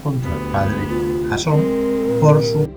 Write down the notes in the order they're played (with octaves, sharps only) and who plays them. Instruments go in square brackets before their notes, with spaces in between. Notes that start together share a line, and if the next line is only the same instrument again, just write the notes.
[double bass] D2 [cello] B3
[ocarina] F4
[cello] G#3 C4 [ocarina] A#4
[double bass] A#2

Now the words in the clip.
contra el padre Jasón por su